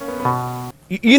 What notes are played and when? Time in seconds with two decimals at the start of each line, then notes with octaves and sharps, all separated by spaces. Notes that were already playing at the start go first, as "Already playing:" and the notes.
Already playing: A#3 C#4
0.08 B3
0.20 B3
0.25 B2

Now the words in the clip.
You